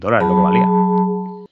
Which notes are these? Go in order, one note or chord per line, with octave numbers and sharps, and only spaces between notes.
F#3 G#4 A5 B5